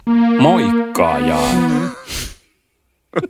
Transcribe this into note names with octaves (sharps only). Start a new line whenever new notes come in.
A#3
B3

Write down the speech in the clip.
Moikkaajaan. Mm.